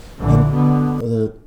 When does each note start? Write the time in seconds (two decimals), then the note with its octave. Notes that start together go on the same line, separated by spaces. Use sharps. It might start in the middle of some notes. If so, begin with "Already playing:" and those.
0.17 A#1 D3 E3
0.50 B2 D3 B3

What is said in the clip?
En eh,